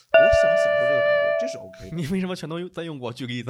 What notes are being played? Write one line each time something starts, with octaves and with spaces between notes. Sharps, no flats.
D5 E5